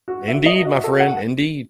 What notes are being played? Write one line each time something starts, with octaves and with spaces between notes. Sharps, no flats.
F#4
E5
D#5
F#4
A4
F#5